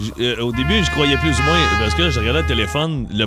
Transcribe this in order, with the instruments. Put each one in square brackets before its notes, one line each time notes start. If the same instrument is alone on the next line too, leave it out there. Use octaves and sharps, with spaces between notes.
[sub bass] D2 [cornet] F4
[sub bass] D#2
[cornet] G#4
G#4